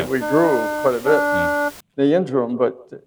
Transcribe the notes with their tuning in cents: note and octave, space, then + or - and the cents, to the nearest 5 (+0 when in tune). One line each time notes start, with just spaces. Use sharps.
D4 +45
D4 -15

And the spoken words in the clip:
yeah. We grew quite a bit. Yeah. The interim, but